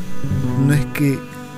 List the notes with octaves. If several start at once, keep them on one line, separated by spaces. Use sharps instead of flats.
C#3
G2
C3
B2